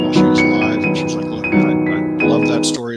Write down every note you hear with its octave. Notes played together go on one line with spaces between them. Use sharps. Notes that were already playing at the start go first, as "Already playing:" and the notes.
Already playing: D#3 F#3 B3 F7
D#3 F#3 B3
C#7
D#7
D#3 F#3 B3 D#7
D#7
D#3 F#3 B3 C#7
B6
D#3 G#3 B3 D#7
D#7